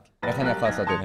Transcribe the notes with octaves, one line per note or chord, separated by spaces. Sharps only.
F1 A#1 B4 A6 A#6
B1 G3 A#4 F#6
B1 D#4 G#6 A#6
A5 C6 D#6 G#6 C#7 F7